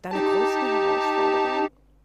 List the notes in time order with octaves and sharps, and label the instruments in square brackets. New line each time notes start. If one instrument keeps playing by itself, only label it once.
[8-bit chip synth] D#4 G4 A5